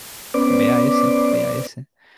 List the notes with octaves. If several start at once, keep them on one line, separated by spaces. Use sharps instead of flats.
B3 C#4 B4 C5 D5 D6